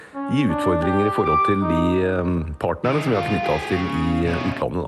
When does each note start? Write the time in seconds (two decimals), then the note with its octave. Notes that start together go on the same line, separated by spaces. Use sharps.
0.14 C#4
0.49 D4
0.82 G4
1.24 D6
1.61 D#4
2.84 D#3 E3
3.12 C2 F4
3.43 G4 G#4
3.70 C#3
4.25 B2 C#4